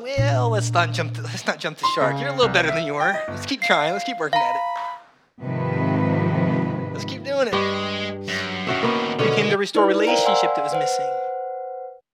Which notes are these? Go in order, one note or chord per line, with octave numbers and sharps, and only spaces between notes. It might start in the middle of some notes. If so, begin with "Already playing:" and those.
A#2 D4
C6
C#3
C2
E5
G5
D#5
G1
F5 C7
F5 A#5 B5
G#2 C3 D#3 F3 B4
G2 G#3 G4
F#2
A2 D#3 C#4 F#4 E5
A#3 B3 C#4
B2 D3 D#3 C#4
D#5 G#5
D#4 E4 B4 D5
A#4 C5 D5 F5 G5 A#5
D5 F5 F#5 G#5 C6 E6
B4 C5 F#5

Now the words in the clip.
Well, let's not jump. The, let's not jump the shark. You're a little better than you were. Let's keep trying. Let's keep working at it. Let's keep doing it. He came to restore relationship that was missing.